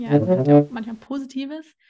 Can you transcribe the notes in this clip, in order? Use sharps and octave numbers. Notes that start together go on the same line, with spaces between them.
D3
A2
F#3
C3
D3